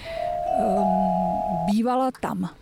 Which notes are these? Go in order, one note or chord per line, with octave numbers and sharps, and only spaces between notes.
E5
D#5 F5
E5 F#5
F#5 G#5